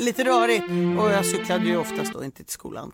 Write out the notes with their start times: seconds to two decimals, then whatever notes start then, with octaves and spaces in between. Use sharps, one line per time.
0.14 F4
0.66 F3
0.95 A4
1.35 A3
1.82 G4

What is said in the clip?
Lite rörigt. Och jag cyklade ju oftast då inte till skolan.